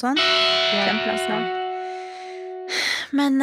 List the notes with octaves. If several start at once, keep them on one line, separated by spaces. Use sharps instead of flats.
F#4 E5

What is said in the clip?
sånt. Yeah, Kjempelangt navn. Men